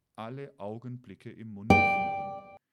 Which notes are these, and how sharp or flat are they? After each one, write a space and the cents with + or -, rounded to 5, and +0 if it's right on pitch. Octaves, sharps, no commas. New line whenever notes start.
D5 +0 G5 +0